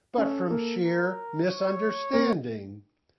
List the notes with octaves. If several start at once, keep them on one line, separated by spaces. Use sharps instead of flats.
C#4 A4
A#3
A#4
C#5
A#3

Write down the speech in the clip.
but from sheer misunderstanding.